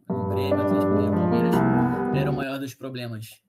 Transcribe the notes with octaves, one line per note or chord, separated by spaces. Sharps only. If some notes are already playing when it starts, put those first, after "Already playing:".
G2
G3
D4
G2
G#3
F3
A#3
C2
B3
G3
D2